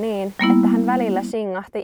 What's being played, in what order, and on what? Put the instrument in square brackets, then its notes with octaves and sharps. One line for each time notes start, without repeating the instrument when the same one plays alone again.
[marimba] G3 A#3 B3 E4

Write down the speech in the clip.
niin, että hän välillä singahti